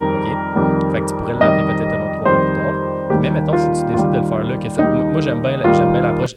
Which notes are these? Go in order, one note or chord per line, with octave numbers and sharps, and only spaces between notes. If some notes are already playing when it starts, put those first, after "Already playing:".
Already playing: F2 D#3 G3 A#4
F2 D#3 G3
F2 D#3 G3 D#5
F2 D#3 G3 C5
D#2 D#3 G3 G4
F4
D#2 D#3 G3 F4
D#2 D#3 G3 D#4
D#2 D#3 G3 F4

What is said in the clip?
OK? Fait que tu pourrais l'appeler peut-être un autre trois mois plus tard. Mais mettons, si tu décides de le faire là, moi j'aime bien, j'aime bien l'approche.